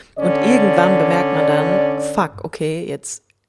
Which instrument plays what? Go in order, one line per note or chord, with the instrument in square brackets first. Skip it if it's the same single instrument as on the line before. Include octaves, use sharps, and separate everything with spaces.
[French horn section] D3 C#4 D5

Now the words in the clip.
Und irgendwann bemerkt man dann, fuck, okay, jetzt